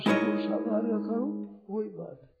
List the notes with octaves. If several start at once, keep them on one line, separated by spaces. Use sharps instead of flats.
G#3 D#4 E4 A#4 C#5 D#5